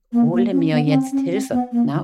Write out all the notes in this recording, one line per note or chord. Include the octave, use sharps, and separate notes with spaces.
A#3
A#3
C#4
B3
C#4
C4
C#4
C4
B3
A#3